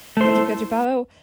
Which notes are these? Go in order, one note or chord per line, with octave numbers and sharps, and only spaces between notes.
A3 E4 C5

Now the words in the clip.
taki Piotr i Paweł,